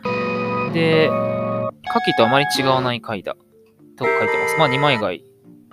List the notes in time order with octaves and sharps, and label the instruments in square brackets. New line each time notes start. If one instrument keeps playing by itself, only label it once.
[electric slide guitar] A#2 F#3 G#3 [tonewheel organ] B4 D#6
[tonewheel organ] C#5 D#5
[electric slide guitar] F#5 [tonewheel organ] G#5
[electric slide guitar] C4 F#4 C#5
[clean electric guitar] G4 A#4 [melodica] E5 [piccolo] C7
[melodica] A4 D#5 B5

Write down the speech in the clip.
で、牡蠣とあまり違わない貝だと書いてます。まあ二枚貝